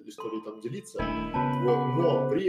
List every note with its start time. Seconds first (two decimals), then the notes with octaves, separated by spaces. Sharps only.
0.18 A4 C6
0.99 D#1 A3 D4 E4 A#4 D#5
1.34 C#3 B3 F#4 B4 C#5 A5
1.68 F#4 G#4 F#5
2.00 G#4 B4 C5